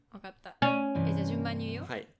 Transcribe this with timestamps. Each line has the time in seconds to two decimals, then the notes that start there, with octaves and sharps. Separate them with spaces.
0.62 C#4
0.95 G2 C3 E3